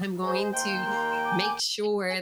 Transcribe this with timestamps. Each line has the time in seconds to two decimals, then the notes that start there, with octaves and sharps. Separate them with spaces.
0.22 G#3 C5
0.53 D#2 A#3 G5 C6
1.26 G#5 D6 G6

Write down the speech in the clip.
i'm going to make sure